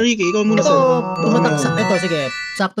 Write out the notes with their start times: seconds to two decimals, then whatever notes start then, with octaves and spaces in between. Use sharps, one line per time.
0.23 D6
0.46 E3
0.64 F#3
0.70 E3
0.85 E3
1.01 F#3
1.16 E3 D6
1.32 F#3 D6
1.48 D3 F#6
1.63 E3 A6
1.78 F#3 B6 E7
1.94 A6 D7
2.10 B6
2.20 A6
2.31 B6